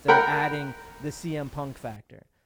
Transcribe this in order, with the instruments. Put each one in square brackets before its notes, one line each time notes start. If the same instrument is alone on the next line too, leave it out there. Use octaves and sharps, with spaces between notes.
[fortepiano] A#4 F#5 G5 B5